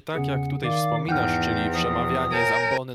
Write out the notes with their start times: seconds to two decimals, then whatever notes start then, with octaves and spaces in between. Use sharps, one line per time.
0.15 E2 C#3 G#4 F#5
0.63 D#3 D5 F5 D6
1.09 E2 G#2 F#5 G5 F6 G6
1.74 F3 D#6
2.32 A#4 C#5 G#5 G6